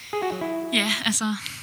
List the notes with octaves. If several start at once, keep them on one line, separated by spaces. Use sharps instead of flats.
G#4
F#4
F#3
E4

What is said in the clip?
Ja, altså,